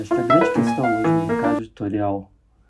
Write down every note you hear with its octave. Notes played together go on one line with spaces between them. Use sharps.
F4
E5
B4
A#2
G#5
F5
E3
A#3
D4